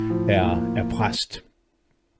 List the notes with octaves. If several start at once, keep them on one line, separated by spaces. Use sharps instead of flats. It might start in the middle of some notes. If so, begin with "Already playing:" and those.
Already playing: A2
F3
A2
A#3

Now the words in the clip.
er, er præst.